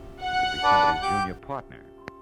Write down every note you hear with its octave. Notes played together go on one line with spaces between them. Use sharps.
F#5
D4 B4 D5
G4 D6 G6